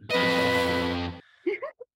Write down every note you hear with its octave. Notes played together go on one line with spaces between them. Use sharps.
F2 B4 D#5